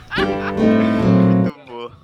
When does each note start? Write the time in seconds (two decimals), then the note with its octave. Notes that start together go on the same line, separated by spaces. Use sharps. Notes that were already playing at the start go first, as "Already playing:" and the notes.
0.16 G2 D3 G3 D4 G4
0.57 A2 A3 C4 D#4
1.00 A#2 F#3 C4